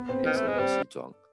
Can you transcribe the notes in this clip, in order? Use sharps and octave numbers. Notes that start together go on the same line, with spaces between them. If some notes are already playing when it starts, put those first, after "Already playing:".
Already playing: B3 B4
C4 C5
D#3
A3
G#3
B4
G3 C4 C5